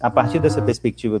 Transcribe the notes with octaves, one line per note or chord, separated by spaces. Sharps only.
G2
G2
G#2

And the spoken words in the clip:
a partir dessa perspectiva